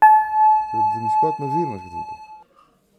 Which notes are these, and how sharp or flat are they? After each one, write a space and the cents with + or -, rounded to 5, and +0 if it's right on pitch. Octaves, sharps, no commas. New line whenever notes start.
A5 -35